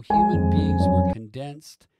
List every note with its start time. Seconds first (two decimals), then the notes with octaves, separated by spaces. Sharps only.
0.10 G#3 G#5
0.33 F2
0.57 F2
0.80 F#2